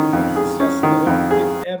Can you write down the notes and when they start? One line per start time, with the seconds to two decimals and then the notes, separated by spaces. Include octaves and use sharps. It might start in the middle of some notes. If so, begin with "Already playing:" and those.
Already playing: D#3 C#4
0.13 F2
0.36 G#4
0.60 C#4
0.83 D#3
1.06 F2
1.31 G#4